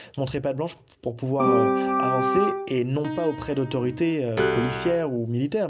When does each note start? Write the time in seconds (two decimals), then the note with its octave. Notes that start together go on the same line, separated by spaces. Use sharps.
1.40 G3 C4 G4 D6
3.04 D#4
4.37 C2 F#4 G4 A4 F#6